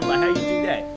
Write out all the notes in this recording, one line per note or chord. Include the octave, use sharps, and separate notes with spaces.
F4
D4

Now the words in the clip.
I'm like, how you do that?